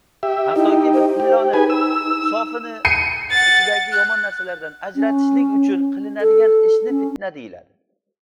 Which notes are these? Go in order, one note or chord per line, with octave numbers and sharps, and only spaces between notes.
G4 E5
D#4 E4 G4
C5
G4
D#4 G#4 B4 G#5
E6
C7 C#7 D#7
F#5 A6
F#6
C#4
A4
C#4